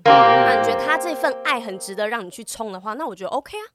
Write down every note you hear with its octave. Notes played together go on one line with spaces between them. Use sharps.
A#3 C4 G4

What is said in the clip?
嗯嗯。那你觉得他这份爱很值得让你去冲的话，那我觉得 OK 啊。